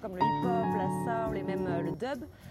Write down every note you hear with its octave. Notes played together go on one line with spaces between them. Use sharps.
D3 A#5
F#3
F#3 G#5
D3
F#3
D3
F#3
D3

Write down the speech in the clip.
comme le hip-hop, la soul et même euh, le dub.